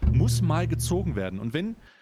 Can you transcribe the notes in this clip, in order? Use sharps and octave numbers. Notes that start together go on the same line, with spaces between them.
D2 A#2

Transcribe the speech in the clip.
muss mal gezogen werden. Und wenn,